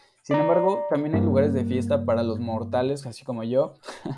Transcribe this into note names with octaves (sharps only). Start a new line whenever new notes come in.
D5 A#5
G2 A#3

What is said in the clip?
Sin embargo, también hay lugares de fiesta para los mortales, así como yo.